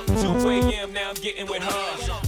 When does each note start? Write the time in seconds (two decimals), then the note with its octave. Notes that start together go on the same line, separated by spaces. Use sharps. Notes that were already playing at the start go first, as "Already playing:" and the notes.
0.09 G2
0.15 A3
0.22 G3
0.28 F3
0.34 B3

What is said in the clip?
2 a.m. now I'm getting with her.